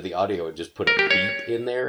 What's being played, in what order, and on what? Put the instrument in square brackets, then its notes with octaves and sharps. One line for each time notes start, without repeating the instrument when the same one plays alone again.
[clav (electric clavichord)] A#4
G4
C#5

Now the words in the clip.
the audio and just put a beep in there,